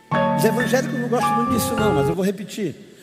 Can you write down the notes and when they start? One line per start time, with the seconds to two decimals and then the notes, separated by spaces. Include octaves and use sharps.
0.11 D3 F#3 A#3 C#5 D#5 A5 C#6 G#6
0.60 A6
1.20 G#5 D6
1.47 E1 G2 C4
1.78 B1 F#2 C#3 G#4 F6 F7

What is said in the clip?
Os evangélicos não gostam muito disso, não, mas eu vou repetir.